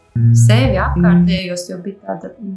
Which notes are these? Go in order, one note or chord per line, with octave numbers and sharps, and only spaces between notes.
A#2
C#2
F3